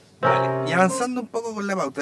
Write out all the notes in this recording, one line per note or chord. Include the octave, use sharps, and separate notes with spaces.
C3 C4 C#4 A#4
C5